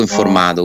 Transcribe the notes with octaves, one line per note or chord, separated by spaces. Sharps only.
G#3 C5 G5 A#5 C#6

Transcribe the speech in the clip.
informato,